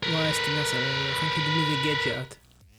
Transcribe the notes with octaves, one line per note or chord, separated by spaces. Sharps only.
A#4 B4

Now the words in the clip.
Ouais, c'était bien ça, le- rien que le hâte.